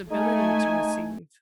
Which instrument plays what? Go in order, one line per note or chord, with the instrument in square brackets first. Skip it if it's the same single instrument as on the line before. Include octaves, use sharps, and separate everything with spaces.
[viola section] A3 G#5 [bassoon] D#4